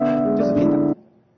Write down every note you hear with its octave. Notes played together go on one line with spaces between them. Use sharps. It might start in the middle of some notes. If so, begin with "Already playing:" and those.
Already playing: D3 B3 E5
E5
G#3
D5
D3
E4